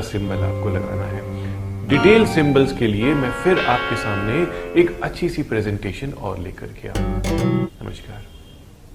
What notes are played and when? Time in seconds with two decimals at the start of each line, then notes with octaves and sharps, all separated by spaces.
0.23 G2 C5
1.89 F#2 A#2 F#3 A#3 D4 F6
2.27 G5
3.02 A#3 C#4 B4
3.57 F2 F#4 C5
6.95 G1 G2 F#3
7.24 E3 F#3 G3
7.38 G2 B2 D3 F#3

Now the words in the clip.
सिंबल आपको लगाना है। डिटेल सिंबल्स के लिए मैं फिर आपके सामने एक अच्छी सी प्रेजेंटेशन और लेकर के आऊँगा। नमस्कार।